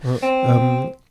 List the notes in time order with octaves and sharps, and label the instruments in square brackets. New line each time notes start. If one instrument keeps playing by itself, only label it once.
[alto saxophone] C4